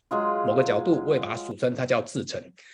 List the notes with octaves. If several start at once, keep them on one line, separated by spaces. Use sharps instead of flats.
F#3 G#3 F4